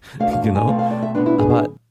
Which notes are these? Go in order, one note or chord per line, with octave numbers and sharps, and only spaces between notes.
B2 A3 D4 F5
F5
F5
G#5
B2 A3 C4 F5
F5
D5
E5
B2 B3 D4 B4
E4
G#4
G#4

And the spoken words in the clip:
genau. Aber